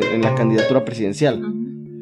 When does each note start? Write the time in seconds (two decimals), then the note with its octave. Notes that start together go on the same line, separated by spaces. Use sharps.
0.02 C5
0.23 C3
0.58 C#5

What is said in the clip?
en, en la candidatura presidencial.